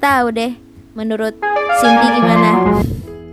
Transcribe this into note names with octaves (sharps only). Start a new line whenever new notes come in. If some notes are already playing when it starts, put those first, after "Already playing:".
G#4
D5
F5
G#5
A#3
D5
F3
C6
F#3
G#3